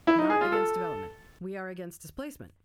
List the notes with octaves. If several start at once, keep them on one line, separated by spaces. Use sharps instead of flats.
E4
D#4
G#4
F4
A4